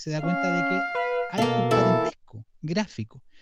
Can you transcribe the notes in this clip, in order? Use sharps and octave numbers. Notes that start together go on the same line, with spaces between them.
C#4 F5
B4
B2 A#3 A4 F5
E3 E4 A4